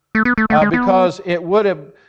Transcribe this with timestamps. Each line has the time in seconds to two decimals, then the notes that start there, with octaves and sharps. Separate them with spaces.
0.15 A3
0.25 B3
0.38 A3
0.50 A3
0.62 G#3
0.74 B3